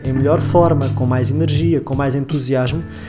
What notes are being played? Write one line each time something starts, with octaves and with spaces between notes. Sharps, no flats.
G#2 D3 C4 D4